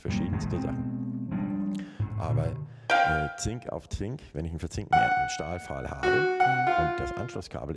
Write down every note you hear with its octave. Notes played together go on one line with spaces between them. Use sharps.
F2 G3 A#3
G#1 G#2 G#3 A3
B2 G#3 C4
F3 G3 G#3 D4
G#2
A#2 D3
F5 G5
F#5
F#4
F#5
F4